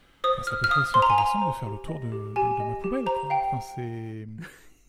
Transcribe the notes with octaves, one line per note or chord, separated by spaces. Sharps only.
C5 D#6
C5 F6
F6
F5 D#6
C5 C6
A#5
G#5
F5 A#5
C5
G4
D#5
G4
G4 G#5
D#5
G4
C5 A#5
F5 G5